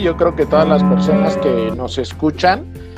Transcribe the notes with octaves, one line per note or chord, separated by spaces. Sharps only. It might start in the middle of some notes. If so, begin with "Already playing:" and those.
Already playing: F#1
F#1
D3 F#3
F#2
G3 C#4
F#2